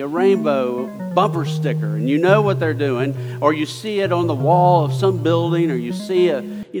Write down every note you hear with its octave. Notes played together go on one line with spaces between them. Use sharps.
B3
A3
A3
G#3
F#3
F3
D#3
C#3
D#3
D3
C3
A#2
B2
C3
B2
B2
A#2
C#3
D#3
D3
C#3
C3
B2
A#2
B2
D#3
E3
F#3
G#3
G#3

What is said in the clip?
a rainbow bumper sticker and you know what they're doing, or you see it on the wall of some building, or you see a, you